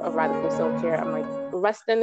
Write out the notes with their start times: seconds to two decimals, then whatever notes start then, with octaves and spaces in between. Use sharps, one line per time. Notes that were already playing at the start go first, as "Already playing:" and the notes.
Already playing: D#3 A#3 C#4
0.22 G#4
0.33 A#4
0.43 C#5
0.54 C#5
0.63 B4
1.04 C#5
1.24 C#5